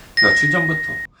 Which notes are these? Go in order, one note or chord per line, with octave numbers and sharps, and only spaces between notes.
A#6